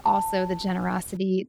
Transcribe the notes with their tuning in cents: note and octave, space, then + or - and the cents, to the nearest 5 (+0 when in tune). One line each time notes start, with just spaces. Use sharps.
A5 +15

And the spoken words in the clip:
also the generosity